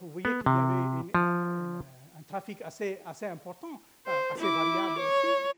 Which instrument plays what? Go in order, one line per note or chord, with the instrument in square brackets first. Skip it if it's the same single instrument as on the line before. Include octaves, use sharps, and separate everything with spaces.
[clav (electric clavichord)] B3
C3
F3
[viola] C5
E4 D6
C#5